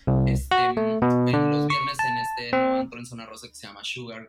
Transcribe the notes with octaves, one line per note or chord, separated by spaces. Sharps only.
C2
F#4
A3
B2
D3
C#6
A5
C4